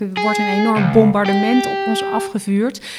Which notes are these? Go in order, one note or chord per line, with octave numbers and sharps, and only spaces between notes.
G#4
C#2
G4